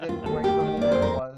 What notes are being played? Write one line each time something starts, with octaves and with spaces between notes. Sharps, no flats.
D#2 F4
D#2 A4
A3 G4
D#3
A#3 D5
F2 C5
A#4